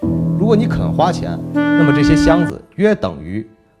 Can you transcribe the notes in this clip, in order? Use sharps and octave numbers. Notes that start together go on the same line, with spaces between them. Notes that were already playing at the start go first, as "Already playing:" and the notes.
E1 E2
D4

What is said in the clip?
如果你肯花钱，那么这些箱子约等于